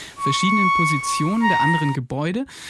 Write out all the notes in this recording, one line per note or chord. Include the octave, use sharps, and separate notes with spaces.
C#6
A#5